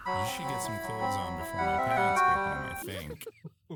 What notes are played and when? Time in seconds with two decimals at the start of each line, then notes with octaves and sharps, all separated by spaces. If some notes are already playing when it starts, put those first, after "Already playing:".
0.06 F#3 B5
0.26 C4
0.44 F#3
0.64 E4
0.83 F#3
1.01 C4
1.21 F#3
1.39 E4
1.58 G3 F#5
1.78 C4 E5
1.90 G5
1.96 G3 F#5
2.15 F#4 G5
2.34 G3
2.53 C4